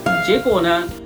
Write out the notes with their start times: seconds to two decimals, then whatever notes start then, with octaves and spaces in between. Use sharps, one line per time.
0.06 F5